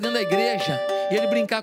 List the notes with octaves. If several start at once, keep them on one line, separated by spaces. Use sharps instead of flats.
D5
G4
D5
G4
D5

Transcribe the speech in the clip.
dentro da igreja e ele brincar